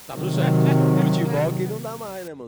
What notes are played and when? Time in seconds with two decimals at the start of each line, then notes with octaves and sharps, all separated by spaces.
0.12 C3 D#3 F#3